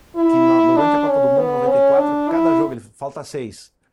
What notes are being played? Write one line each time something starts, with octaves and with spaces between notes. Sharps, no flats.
E4
D4
C#4
B3
C#4
D4
E4